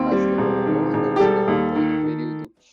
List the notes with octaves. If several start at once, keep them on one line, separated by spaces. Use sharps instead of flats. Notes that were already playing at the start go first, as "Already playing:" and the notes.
Already playing: D#2 C4
G3
E1
D#3
E1
G4
G3 A4
D#2
D#3
D#3